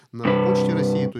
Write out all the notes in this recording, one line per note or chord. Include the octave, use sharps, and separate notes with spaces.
G2 C3 B4